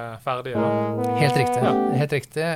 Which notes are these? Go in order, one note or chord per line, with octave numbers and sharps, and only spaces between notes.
A2 G#3 A#4
B3
A3 B3 C#4 G4